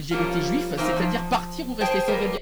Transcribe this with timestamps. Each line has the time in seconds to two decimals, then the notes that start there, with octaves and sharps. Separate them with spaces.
0.11 F3 G3 A#3 C#4 F4
0.77 E3 A#3 C4 D#4
0.96 F3
1.81 G#4 C5 G5 A5
2.08 G3 A#3 B4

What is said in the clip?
LGBT juifs, c'est-à-dire partir ou rester. C'est-à-dire,